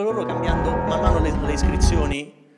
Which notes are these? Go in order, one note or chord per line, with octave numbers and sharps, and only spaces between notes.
B2
E1
E2 C#4
E1
G#3
E2 C#4
C#4
D4
E2
F#3 D4
E2 C#4